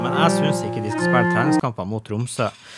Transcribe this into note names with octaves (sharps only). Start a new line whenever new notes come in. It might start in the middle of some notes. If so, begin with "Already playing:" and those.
Already playing: A#2 F3
G3 G4
D#4
F3 F4
D#3 F3 D#4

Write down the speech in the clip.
Men jeg syns ikke de skal spille treningskamper mot Tromsø.